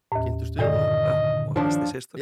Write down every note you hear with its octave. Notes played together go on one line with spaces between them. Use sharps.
D#2 A2
G2 A#2 D3 D#3 A4 D5 D#5
D#3 F3 D4